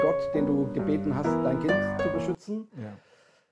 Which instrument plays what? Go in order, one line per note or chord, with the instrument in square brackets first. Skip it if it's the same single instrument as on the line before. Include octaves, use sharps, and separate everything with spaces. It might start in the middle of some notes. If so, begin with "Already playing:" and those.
Already playing: [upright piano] C#3 [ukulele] C#5
[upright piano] G3 B3 D4 A#4
G2
E3 B3 E4 A#4
[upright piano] G1 [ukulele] D5
[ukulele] C#5
[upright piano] E3 A#3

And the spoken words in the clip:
Gott, den du gebeten hast, dein Kind zu beschützen, ja.